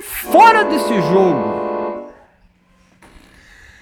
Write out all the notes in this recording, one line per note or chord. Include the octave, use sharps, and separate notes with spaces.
G#3 A3 B3 D4 F4 F#4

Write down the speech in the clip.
fora desse jogo.